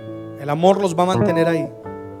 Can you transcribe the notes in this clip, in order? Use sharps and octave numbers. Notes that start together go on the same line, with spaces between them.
A#2
G#3
E4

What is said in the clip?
el amor los va a mantener ahí.